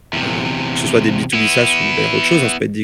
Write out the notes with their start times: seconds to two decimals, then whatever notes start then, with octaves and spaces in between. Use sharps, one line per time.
0.13 E2 C3
1.33 B3 E4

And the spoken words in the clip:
que ce soit des B2B SaaS ou d'ailleurs autre chose, hein, ça peut être des